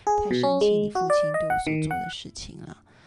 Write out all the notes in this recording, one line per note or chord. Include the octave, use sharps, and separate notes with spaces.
G#4
B2
C#4
G#3
F#4
D5
D#5
F#5
D#3
F#5